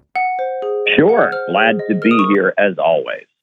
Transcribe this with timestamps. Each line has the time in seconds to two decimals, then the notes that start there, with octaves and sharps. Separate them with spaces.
0.16 F#5
0.39 C5
0.62 G#4
0.86 D#5
1.09 F#5
1.32 C5 F6
1.56 G#4
1.79 D#5
2.02 A#4 F6
2.11 D#6
2.19 C#6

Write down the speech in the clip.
Sure. Glad to be here as always.